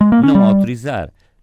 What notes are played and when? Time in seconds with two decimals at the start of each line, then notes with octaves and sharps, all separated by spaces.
0.01 G#3
0.12 A#3
0.23 C#4
0.35 G3